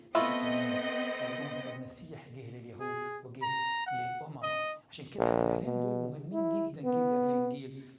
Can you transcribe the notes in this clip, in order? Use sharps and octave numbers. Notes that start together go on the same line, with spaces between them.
A3 B3 C4 E4 F4 D#5
G#4
A#5
F#5
D#5
A#1
B2
E4
B3